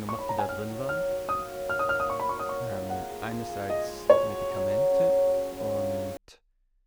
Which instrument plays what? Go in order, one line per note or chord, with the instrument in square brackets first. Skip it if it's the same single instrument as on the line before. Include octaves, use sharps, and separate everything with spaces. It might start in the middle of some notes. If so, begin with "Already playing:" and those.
Already playing: [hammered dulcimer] D#3
[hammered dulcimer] F#3 [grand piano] C#6
[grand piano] B5
[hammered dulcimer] D#3 [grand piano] A#5
[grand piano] G#5
[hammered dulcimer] D#3 [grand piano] F6
[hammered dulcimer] F#3
[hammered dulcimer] F#3 [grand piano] F6
[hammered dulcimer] F#3
[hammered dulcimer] A#3 [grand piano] D#6
[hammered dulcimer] F#3
[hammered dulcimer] F#3 [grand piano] F6
[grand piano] D#6
[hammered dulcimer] A#3 [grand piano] F6
[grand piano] D#6
[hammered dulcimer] A#3 [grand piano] C#6
[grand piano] B5
[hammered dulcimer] F#3 [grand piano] C#6
[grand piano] D#6
[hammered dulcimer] D#4 [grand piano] C#6
[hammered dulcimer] F3
[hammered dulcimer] G#4 [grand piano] F#5
[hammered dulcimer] G#4
F3
G#4
[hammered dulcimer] G#4 [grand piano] D#5
[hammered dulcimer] G#3
[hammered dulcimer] F#3 [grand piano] C#5
[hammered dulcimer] F#4
F#3
F#3
C#4
C#4
F#3
F#3
F4
G#4